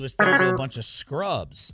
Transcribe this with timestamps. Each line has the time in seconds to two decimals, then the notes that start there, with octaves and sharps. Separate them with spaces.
0.19 G#3
0.26 F#3
0.33 C#4
0.39 F#3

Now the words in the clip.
was thrown to a bunch of scrubs.